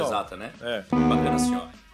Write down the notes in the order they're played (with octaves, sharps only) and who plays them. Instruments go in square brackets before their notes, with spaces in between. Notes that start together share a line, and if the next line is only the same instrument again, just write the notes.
[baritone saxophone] D#2 [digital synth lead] B3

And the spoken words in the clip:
Exata, né? É. Que bacana assim, ó.